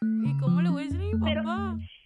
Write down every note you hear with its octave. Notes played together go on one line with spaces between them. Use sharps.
A3
C#3
F3
C#4
F2
A3
A3
F2